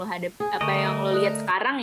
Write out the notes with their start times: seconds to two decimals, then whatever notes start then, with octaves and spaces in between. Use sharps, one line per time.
0.40 G#4
0.61 D3 A3 A#4 D#5 C#6
1.12 D5 D#6 F#6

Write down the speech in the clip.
lo hadap apa yang lo lihat sekarang